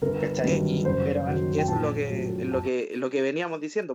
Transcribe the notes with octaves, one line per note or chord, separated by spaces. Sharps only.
G1 A#4
G2 D#3 F#3
F#1 C5
F#2 D#3 F#3
G5
A#1 A5
A2 F#3
A5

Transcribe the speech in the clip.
¿cachai? Eh, y, pero ah, y eso es lo que, lo que, lo que veníamos diciendo,